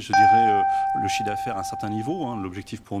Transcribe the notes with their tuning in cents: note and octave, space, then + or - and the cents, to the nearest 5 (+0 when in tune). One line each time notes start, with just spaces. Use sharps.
G5 -5